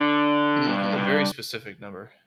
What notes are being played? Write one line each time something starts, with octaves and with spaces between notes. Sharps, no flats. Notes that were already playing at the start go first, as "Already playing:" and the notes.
Already playing: D3
G2
G2